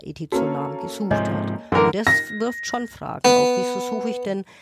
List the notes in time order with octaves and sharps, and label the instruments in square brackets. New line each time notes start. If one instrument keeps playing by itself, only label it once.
[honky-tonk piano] A#3 C#4 A4 [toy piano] F#4 B4
[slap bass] G#2 C3 F3 [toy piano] C#5 D#5 G#5
[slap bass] F#2 A2 [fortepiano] D3 A#4 [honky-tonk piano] E3 [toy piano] F#5 D6
[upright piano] A#6
[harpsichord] B3